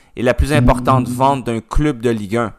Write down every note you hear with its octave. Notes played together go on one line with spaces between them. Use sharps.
B2
B2